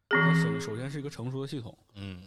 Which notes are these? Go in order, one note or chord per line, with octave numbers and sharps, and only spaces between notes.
E3 C4 G#4